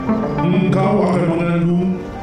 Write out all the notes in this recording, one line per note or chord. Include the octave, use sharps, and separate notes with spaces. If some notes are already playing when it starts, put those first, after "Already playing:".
Already playing: D6
A3
D3
D4
G#3
C#3
A3 C#6
F#3
D3
E4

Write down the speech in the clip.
Engkau akan mengandung